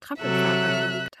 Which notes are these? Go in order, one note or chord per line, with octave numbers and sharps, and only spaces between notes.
C3 F#3 A4 E5 F#6